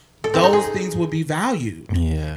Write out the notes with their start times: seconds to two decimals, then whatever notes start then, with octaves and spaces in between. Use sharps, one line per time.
0.24 A4
0.34 C4
0.43 D#4
0.53 G#4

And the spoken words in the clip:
those things would be valued Yeah.